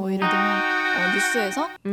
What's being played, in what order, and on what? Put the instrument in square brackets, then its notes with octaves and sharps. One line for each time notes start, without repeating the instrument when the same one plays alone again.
[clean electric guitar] D#4 [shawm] F#4 [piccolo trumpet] G5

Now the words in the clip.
뭐 예를 들면 어, 뉴스에서 음.